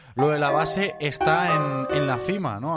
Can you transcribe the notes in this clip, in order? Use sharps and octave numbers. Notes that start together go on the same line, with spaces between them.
F#5 G5
G4 D#5 F5
F#4 F#5 G5
C5 D5 D#6
F#4 D5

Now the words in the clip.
lo de la base está en, en la cima, ¿no?